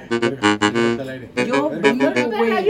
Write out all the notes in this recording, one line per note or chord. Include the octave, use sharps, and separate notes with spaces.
A#2
A#2
G#2
G#2
A#2
B2
C#3
C#3
C#3
B2